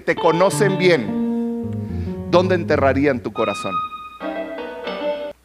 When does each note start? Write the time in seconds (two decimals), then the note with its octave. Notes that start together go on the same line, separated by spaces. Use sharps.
0.18 A4
0.52 D3
0.69 D4
1.08 A#3
1.63 G#2
1.89 F2
2.06 F#3
2.34 G#2
2.73 F#2
3.36 D#6
4.20 G3 C#4 D#4 E5
4.35 E5
4.58 B3 B4 A#5
4.84 F#3 G3 B3 D4 F#5
5.00 D4